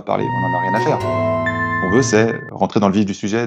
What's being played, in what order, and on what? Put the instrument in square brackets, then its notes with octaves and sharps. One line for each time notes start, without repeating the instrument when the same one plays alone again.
[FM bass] B2 [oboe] A#5
[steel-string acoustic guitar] F#4 G4 C5
[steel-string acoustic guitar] E2 A3 E5 [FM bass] G#2 [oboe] C6
[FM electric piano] A6
[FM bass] A#2